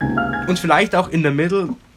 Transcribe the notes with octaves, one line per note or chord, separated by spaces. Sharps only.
C#2 C3 D#3 A#3 G#5 G#6
F5 F6
G#5 G#6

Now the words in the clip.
und vielleicht auch in der Mitte